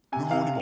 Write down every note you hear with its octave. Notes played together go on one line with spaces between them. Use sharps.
C3 G#5
C3 F5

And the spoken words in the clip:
無謀にも。